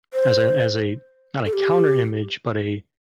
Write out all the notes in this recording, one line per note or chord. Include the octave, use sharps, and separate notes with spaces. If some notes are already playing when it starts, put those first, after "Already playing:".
C5
A4
G4